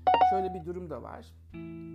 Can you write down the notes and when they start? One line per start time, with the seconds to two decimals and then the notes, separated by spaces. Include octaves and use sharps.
0.07 F#5
0.14 A#5
0.21 F#5